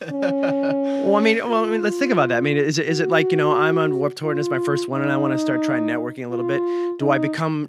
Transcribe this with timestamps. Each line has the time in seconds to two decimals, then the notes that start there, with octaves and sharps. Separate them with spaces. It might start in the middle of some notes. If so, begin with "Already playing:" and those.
0.12 C#4
1.49 F4
2.87 F#4
4.24 F4
4.93 D#4
6.31 F4
7.01 D#4